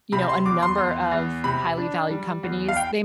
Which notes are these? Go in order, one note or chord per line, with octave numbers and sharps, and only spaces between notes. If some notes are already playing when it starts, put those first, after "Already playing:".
C3 B5
C6
E2 D6
C6
E2
E2
C3 B5
D4
G3
E2
F5
G5